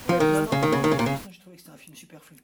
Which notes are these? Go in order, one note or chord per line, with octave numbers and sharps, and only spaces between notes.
F3
D#3
C#3
D#3
C#3
D#3
C#3
A#2
C#3